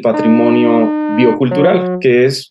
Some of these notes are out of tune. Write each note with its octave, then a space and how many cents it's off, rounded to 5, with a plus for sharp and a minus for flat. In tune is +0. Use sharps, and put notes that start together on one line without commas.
D#4 -40
F#3 -30